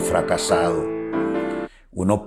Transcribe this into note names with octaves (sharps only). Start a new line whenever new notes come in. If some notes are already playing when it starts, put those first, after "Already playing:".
Already playing: F2 C3 F3 A3 D4
A2 E3 A3
G2 E3 A3 C4 E4
D4 F4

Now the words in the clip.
fracasado. Uno